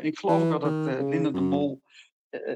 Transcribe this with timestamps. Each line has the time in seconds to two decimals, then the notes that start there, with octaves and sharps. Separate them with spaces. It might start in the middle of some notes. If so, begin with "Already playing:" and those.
0.29 E3
0.65 D#3
0.99 C#3
1.34 F#2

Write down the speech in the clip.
En ik geloof ook wel dat eh, Linda de Mol